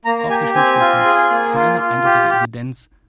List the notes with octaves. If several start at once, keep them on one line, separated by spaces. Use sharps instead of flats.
A#3 A#5
A#5
G4 G#5
G5
C4 G#5
F4
G#4
A#3
F4
F4
G4
G4